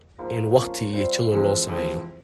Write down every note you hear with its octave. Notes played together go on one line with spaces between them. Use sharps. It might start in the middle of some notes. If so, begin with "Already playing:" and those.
G#2 F3 A#3
F3 A#3 C#4 F4
G3 C4 F4 C5
F2 E3 G#3 C4
F2 E3 G#3 C4